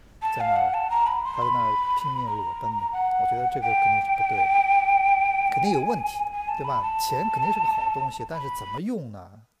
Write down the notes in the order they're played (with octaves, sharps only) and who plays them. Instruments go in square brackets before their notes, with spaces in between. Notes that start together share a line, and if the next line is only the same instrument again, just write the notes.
[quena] A5
F5
F#5
A5
A#5
B5
C6
B5
A#5
F#5
G5
G#5
G#5
A5
B5
A5
B5